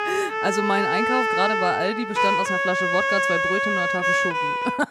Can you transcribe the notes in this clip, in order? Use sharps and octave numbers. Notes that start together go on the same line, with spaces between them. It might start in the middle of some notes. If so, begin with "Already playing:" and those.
Already playing: G#4
A4
B4
C#5
C#5
B4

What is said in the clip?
Also mein Einkauf gerade bei Aldi bestand aus einer Flasche Wodka, zwei Brötchen und einer Tafel Schoki.